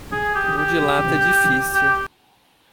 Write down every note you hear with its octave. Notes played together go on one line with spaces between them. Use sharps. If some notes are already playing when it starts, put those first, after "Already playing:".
G#4
G4
G4
G4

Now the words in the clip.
O de lata é difícil.